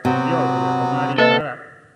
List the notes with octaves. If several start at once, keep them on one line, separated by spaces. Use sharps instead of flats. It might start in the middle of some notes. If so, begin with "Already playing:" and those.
C3 F#3 B3 F#4
A#3 A4 B4 D#5